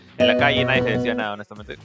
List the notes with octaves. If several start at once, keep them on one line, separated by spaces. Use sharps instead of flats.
B3 D#5
B2
B2
B3
B3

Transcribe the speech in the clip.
en la calle. Nadie les decía nada, honestamente.